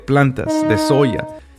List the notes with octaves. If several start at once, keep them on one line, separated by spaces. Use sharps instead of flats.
D#4